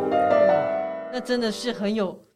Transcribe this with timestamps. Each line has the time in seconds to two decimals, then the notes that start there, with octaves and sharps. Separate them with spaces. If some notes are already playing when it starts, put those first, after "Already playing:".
Already playing: G2 D#3 G3 C4
0.12 D#5 F5
0.30 D5 E5
0.49 E5 F#5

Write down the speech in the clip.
哦，那真的是很有。